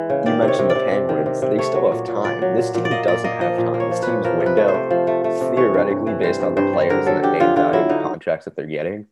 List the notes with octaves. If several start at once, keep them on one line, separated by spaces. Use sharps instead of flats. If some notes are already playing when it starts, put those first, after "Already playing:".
Already playing: E3 G#3
C#3
D#3 D5
C3
C#5
C3
D5
C3
C3
D#3
C3
C3
A3 C#5
F#3
A#2
A#2
A#2 D5
F#3
A#2
A#2
D5
A#3 D#5
A#2 D5
A#3 D#5
F3 D#5
A#2
A#3
C#5
F3
A#2 B4
F3 A#4
C3
B4
A3
C5
C3
F3
A3
A3
C3
E3 C#5
G2
G2
E3
G3 C5
G2
G2 C5
G3
D3 A#4
F#3 A4
D3 G4
D3 F4
D3 F4
F#3 E4
D3 D#4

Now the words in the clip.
you mentioned the Penguins, they still have time. This team doesn't have time. This team's window, theoretically, based on the players and the name value and the contracts that they're getting,